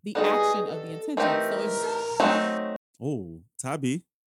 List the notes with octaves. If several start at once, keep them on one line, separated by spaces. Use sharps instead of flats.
G3 B3 D#4 F#4 G#4 A4
A4
E3 A3 C4 D#4 G4 A#4
F#3 A3 C4 D#4